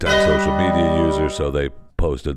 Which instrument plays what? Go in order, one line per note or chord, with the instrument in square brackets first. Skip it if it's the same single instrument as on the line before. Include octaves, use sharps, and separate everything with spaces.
[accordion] G3 [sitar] B4 D#5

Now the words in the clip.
time social media user, so they posted